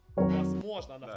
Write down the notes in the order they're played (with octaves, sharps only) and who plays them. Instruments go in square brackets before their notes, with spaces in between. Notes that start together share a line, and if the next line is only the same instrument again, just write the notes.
[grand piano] F2 D#3 F#3 A#4 C#5